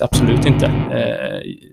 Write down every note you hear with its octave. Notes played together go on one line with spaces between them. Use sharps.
G#1 B2 D3